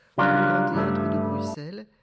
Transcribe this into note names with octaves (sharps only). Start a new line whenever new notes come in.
C#3 F#3 G3 D4 F4 A#4
G2 C#3 G3 A3